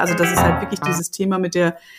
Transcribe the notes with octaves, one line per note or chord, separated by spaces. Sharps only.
G#3 C5 C#5
E4 G4 E5 F#5
F2 B2 F#3 A3 A5 A#5
C#4
D3 D#5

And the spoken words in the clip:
Also dass es halt wirklich dieses Thema mit der,